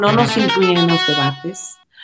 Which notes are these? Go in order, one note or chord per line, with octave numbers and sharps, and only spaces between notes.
C#3
C#3
A3
C4
A#4
A4
F#4
F#4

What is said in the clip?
no nos incluyen en los debates,